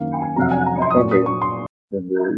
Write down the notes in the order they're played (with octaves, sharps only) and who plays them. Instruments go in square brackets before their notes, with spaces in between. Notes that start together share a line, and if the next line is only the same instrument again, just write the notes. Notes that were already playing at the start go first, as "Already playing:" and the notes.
Already playing: [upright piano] F#2 D#3 A#3 F5
G#5
F2 C3 F#3 A#5
G#5
A#5
C6
D#6
A#2 F#3 A#3 C#6
D#6
C#6
C6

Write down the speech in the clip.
Também. Entendeu?